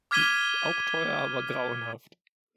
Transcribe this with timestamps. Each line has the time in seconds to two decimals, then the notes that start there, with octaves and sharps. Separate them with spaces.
0.11 D6 F6 G#6 B6 D#7 G7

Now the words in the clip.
auch teuer, aber grauenhaft.